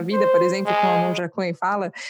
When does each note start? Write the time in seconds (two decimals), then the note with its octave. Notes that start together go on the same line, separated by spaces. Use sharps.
0.13 C5
0.66 G#3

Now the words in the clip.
vida, por exemplo, como a Monja Cohen fala,